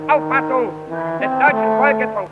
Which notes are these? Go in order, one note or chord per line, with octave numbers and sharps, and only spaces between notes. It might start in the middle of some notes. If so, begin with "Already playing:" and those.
Already playing: D#3
E3
C4
A3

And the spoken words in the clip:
Auffassung des deutschen Volkes von